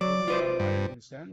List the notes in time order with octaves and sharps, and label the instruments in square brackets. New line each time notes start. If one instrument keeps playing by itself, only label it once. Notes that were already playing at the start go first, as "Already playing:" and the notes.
[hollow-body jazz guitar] F#3 [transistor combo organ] D5
[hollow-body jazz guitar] F4 B4 C5
[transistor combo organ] G2